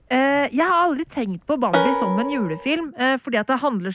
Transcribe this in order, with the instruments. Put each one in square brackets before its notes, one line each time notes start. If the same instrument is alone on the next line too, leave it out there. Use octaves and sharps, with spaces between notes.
[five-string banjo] C#4 A#4 B4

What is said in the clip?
Eh, jeg har aldri tenkt på Bambi som en julefilm, eh, fordi at det handler